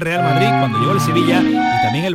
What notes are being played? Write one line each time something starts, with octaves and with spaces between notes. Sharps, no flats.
C3 F5 G#5 C#6
A#2 D3 D6
A#3 C4 D#4
F#5 G5 A#5 A6